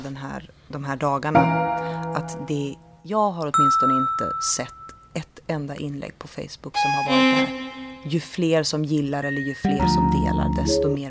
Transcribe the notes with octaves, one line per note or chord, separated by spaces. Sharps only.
E3 F5 A#5 D7
E6
G#5
C4
A#6
G3 F#5
D2 F3 A#5
E4 G#4 C#5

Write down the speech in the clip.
den här, de här dagarna. Att det, jag har åtminstone inte sett ett enda inlägg på Facebook som har varit det här. Ju fler som gillar eller ju fler som delar, desto mer